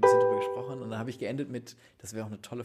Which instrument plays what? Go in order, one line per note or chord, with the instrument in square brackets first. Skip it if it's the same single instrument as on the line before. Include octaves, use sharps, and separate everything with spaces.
[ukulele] G4 B4